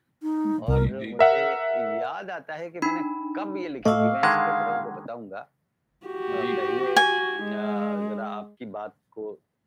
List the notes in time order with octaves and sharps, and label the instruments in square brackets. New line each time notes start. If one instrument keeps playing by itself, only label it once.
[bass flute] D#4
[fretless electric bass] C2 [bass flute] A#4
[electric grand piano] A#4 E5 F#5
[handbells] D4 D#4 B5
[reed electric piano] A2 A3 D#5 [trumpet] F5 [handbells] C#6 D6 E6
[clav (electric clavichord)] D3 D#3 G#3 [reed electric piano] F#5 [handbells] G5 G#6
[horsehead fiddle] F#4 G4
[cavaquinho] G#5
[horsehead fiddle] G#3